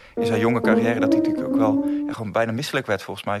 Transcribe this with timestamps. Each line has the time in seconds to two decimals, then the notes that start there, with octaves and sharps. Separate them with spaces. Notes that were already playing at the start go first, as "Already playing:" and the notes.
0.17 A#3
0.64 A3
0.70 A#3
0.83 B3
0.97 C#4
1.07 E4
1.11 D#4
1.24 D#4
1.37 C4
1.51 C#4
1.64 C#4
1.76 D4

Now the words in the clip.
in zijn jonge carrière dat hij natuurlijk ook wel gewoon bijna misselijk werd volgens mij